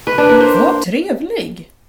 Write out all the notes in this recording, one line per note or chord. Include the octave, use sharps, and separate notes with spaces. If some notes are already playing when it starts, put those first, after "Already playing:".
B4
D4
A#3
C5